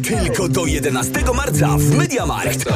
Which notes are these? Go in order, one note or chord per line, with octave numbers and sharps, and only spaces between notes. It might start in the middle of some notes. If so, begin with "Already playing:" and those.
Already playing: B2
C3
D3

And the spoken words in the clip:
Tylko do 11 marca w Mediamarkt.